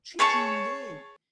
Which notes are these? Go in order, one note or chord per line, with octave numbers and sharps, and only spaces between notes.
G#4 C#5 A5 C#6